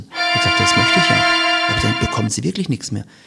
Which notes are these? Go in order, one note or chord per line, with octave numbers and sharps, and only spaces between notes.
E4 F5 C6 F6 A6 D7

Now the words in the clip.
Ich habe gesagt, ja, das möchte ich ja. Ja, aber dann bekommen Sie wirklich nichts mehr.